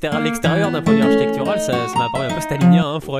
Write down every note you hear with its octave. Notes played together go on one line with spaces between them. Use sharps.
A#3
E3
B3
A3
C#4
D#4
F#4
A#5
E5
D#4
F3